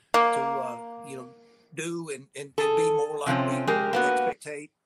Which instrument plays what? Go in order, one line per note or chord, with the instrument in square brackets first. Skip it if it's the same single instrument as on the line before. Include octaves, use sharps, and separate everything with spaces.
[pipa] A#3
[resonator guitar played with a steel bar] G#4 A4
C3 F3 C4 C#4
G#3 G4 A#4
A#3 B3 F#4